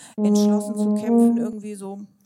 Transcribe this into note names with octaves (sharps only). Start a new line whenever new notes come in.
G#3
G#3
A#3